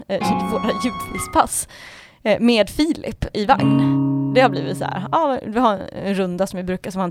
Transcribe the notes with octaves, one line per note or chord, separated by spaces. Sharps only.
B1 F#2 F4 C5 G5 G#5 C6 C#6
D#6 C7
C#3 D#4